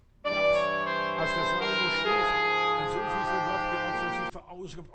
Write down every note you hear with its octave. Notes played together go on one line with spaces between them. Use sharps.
G2 E3 D5
C#5
C5
C5
A#4
G#2 F3 G#4
G4
A#2 F3